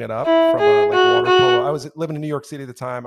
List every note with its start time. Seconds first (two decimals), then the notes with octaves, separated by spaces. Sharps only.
0.25 E4
0.59 G#4
0.93 F#4
1.26 F#4